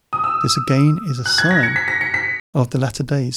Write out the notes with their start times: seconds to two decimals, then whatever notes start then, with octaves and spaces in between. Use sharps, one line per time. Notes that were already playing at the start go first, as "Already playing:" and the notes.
0.13 D#6
0.24 E6
1.26 F#6
1.38 G#6
1.51 A#6
1.63 C#7
1.76 B6
1.88 A#6
2.01 C#7
2.14 B6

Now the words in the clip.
This again is a sign of the latter days.